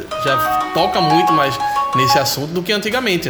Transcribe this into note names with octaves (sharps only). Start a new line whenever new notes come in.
D#5
D#4
F#4
F#4
F#4
F#4
G#5
C#5
C#5
G#5
C#5
C#5
G#5